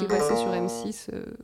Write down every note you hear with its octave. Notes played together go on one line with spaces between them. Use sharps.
G#2
D3
A#2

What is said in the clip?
t'es passé sur M6 euh,